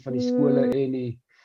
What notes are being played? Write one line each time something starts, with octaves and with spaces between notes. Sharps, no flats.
B3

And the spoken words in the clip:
van die skole en die